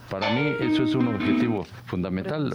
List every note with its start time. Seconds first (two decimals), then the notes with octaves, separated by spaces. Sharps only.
0.22 D5 F#5 A5
0.36 A#4
0.62 D#4
1.00 C4
1.20 A3 B3 D#4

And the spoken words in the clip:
Para mí eso es un objetivo fundamental.